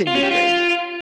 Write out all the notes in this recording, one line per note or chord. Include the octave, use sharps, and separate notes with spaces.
F4
C#4
G4
F4